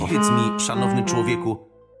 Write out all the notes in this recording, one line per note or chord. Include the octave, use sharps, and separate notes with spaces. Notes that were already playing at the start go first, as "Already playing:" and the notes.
G#3
G3
F3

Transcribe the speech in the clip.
Powiedz mi, szanowny człowieku,